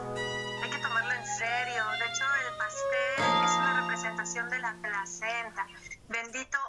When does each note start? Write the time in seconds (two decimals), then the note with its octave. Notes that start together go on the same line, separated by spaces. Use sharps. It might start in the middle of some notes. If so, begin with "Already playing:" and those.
Already playing: B2 G#3 B3
0.16 B5
0.58 A#5
1.02 G#5
1.45 F#5
1.89 F5
2.32 D#5
2.75 C#5
3.17 F3 A#3 D#4 F5
3.61 A#5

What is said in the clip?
tomarlo en serio. De hecho, el pastel es una representación de la placenta, bendito